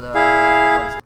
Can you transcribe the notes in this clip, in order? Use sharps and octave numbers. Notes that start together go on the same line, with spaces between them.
E4 G#4 F5